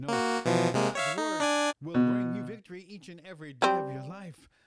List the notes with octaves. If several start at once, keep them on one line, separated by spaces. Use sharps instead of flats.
A#3 F#4
B2 E3 F3
C3 G#3 A#3
C#5 E5 F5
D#4
D4 D5 G#5
B2
G3 C4